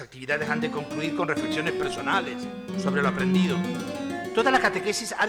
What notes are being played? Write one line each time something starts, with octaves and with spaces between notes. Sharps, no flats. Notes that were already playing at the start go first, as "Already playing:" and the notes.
A3
A3
A#3
C4
D4
D#4
D4
D#4
F4
F#4
F4
C#4
B3
G#3
F#3
G3
F#3
F3
F#3
F3
F#3
F3
B3
C#4
C4
D4
C#4
F4
F#4
F#4
F4
F#4
F4